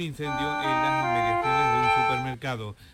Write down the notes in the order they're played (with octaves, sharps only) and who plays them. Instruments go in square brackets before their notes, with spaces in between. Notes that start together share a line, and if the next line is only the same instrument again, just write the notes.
[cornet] D4 [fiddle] G5
[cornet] D#4
F4
[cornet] A4 [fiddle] G5
[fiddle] G5